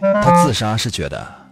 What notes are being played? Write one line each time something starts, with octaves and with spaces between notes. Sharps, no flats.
G3
G#3
F3